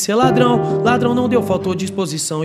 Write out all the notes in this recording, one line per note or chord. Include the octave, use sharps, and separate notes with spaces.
D#3 F4
G4
D#3 F4
D#3 G4
G3
G#2
D#3
G#2
G3
G2
G2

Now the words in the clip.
ser ladrão, ladrão não deu, faltou disposição.